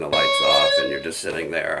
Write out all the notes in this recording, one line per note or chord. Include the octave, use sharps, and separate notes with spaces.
C#5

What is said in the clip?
the lights off and you're just sitting there.